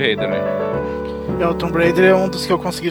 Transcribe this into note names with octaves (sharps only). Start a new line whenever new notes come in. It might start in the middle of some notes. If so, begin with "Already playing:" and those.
Already playing: G2 D3 A3
G2 D3 A3 C#5 E5
B4 D5
C#5 E5
A4 C#5
D2 D3 F#3 B4
D2 D3 F#3
D3 B3 B4